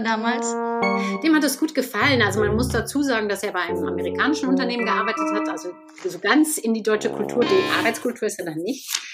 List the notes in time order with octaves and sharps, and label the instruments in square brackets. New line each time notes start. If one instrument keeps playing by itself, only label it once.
[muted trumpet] A#3
[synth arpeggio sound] G3 C#6 C#7
[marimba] G#2 C3
D#2 C#3 G#3 F#4 B4
[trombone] F#2 [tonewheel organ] A4
[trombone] F#3
[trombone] G3 [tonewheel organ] B5 D6 E6
[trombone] D#4
[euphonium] C#2
[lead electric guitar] D#4 C6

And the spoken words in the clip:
damals? Dem hat es gut gefallen. Also man muss dazu sagen, dass er bei einem amerikanischen Unternehmen gearbeitet hat, also so ganz in die deutsche Kultur, die Arbeitskultur ist er dann nicht